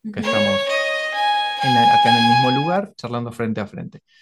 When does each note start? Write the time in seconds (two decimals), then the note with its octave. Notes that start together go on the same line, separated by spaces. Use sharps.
0.23 C#5
0.68 D#5
1.14 G#5
1.60 G#5
2.04 G#5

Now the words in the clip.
Que estamos en la- acá en el mismo lugar, charlando frente a frente.